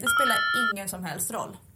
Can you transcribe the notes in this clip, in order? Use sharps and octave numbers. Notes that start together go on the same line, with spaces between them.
F6
E6
A6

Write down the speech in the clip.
Det spelar ingen som helst roll.